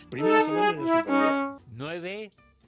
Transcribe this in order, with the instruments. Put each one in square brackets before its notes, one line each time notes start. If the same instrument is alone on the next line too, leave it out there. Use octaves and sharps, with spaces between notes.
[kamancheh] D#4 [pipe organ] A4
[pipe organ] G#4
E4
[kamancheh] C#4 [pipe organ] D#4